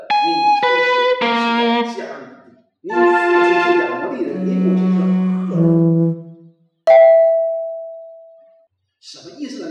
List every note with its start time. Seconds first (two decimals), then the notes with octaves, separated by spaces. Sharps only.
0.11 G#5
0.63 B4
1.22 A#3
2.90 F4 A5
4.32 F#3
5.53 E3
6.87 E5 G5